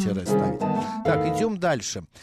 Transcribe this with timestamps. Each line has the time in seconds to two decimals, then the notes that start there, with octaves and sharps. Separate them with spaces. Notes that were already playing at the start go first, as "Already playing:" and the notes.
0.25 C3 D#3 G3 C#4 F4 G#4
0.60 G2 D3 D#3 B3 D#5 A5
0.75 A3 A5
1.05 E2 A2 D#3 B3 A4 F5